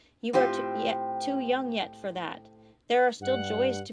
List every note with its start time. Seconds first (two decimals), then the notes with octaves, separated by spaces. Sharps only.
0.33 A2 C4 F4 G4
3.22 G2 F#5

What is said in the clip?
You are too, yet, too young yet for that. There are still joys to